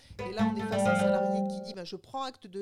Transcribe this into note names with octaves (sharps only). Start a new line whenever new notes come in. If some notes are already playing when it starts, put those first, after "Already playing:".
B3
A3
A3
G3
F3
G3